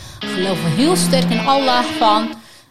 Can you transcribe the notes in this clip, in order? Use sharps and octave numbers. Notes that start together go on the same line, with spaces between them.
G#3 C#4
A2 B4
B2 F3
A4 E5
D#4 E4